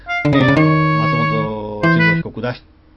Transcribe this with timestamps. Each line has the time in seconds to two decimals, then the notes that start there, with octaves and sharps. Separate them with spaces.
0.08 F5
0.25 D3
0.33 C#3 D#5
0.40 C3 D5
0.48 C#3
0.56 D#3 C#5
1.83 E3 C5
1.99 B4